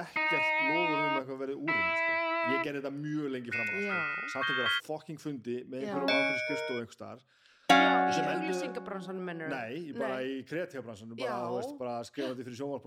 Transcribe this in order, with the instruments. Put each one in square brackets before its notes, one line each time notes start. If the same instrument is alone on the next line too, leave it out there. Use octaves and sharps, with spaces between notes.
[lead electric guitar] D#4
E4
[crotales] F#6 A#6 C7 C#7 D#7 E7
D#6 F6 B6 D#7
C#6 D#6 G6 G#6 A#6 G7
C#6 F6 G6 G#6 B6 G7
[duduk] C#4
[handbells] D#5 [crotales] F#6 C#7 D7
[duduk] A#4
[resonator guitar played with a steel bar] F#3 C#4 D5 F5 F#5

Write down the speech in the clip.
ekkert lofur um að eitthvað verið úrinni sko. ég gerði þetta mjög lengi fram á það sko. satt einhverja fucking fundi með einhverjum Já. á einhverju skrifstofu einhver staðar já í auglýsingabransanum mennur Nei, ég bara í kreatífabransanum bara, veist, bara skrifandi fyrir sjónvarp